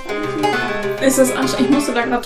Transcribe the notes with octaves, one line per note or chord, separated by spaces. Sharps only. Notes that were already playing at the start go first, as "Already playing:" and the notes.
Already playing: C4
G#3
C3
C3 G#4
A3 B3 A4
G#3
C3
C3
B3
G#3
C3 F4
C3 G#4
A3 D4 A4
G#3
C3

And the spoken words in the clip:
alles wieder da hin. Ist das anstrengend? Ich musste da gerade